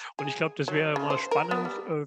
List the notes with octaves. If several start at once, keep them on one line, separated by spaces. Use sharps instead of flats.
G#4
F#3
C#3
C5
A#4
B3
G3